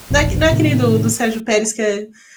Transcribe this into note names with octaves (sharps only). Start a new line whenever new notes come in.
E1 A#1
A2 C3 D#3